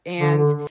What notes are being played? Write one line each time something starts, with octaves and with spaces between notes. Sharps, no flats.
D3
D3